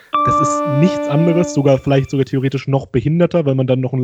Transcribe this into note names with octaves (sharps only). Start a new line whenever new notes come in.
D4 D6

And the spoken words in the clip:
Das ist nichts anderes, sogar vielleicht sogar theoretisch noch behinderter, weil man dann noch ein